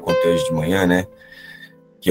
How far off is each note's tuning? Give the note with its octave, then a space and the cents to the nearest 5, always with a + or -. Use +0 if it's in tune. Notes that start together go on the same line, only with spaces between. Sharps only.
C5 -20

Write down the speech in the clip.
contei hoje de manhã, né? Que